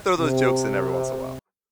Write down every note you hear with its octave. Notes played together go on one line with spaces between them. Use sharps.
C3